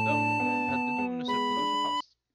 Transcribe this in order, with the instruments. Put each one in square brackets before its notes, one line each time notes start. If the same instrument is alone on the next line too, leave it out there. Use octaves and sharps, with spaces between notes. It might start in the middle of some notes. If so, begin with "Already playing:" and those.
Already playing: [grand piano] A2 [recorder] A5
[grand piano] D4
B3
B3
B3
[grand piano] G#3 [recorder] B5
[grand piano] D4